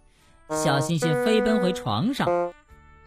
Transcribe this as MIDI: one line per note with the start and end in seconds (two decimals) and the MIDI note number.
0.51 0.85 51
1.02 1.87 59
2.26 2.45 53